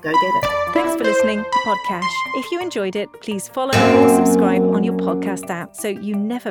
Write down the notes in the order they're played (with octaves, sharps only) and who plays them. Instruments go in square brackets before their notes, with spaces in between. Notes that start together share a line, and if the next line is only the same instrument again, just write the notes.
[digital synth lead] B5
D5
E4
C5
B5
C6
[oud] F#2 A#3 C4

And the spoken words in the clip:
Go get it. Thanks for listening to POD-CACHE. If you enjoyed it, please follow or subscribe on your podcast app so you never